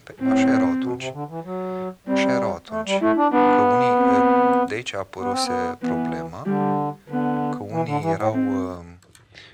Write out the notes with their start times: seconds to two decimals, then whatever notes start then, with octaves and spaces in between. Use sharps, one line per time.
0.20 A2 C4
0.82 B2
0.98 C3
1.13 D3
1.29 E3
1.45 F#3
2.07 G3 C4
2.70 A3
2.85 G3
3.01 A3 E4
3.17 D4
3.32 B3 D4
3.95 C4
5.20 B3
5.32 C4
5.44 B3
5.82 E3 B3
6.45 D3 G3
7.08 D3 B3
7.71 E3
7.86 D3
8.01 E3
8.17 A2
8.33 C4